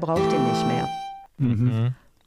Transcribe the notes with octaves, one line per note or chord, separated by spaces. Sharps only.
E3 A3 G4 G5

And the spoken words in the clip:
braucht den nicht mehr. Mhm.